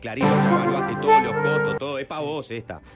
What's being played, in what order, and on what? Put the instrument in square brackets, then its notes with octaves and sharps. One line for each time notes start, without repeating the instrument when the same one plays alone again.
[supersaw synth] D3 G3 C4 [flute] A4
[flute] G4
F4
F4
G4
A4
A#4